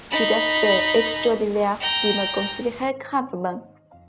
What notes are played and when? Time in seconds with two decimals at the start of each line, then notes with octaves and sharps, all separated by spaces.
0.11 D#4 B5
1.80 G5 A#5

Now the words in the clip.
tout à fait extraordinaire qui me considérait gravement.